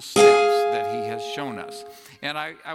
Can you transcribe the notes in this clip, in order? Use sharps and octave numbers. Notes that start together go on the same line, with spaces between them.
G#4 F5 F#5 G#5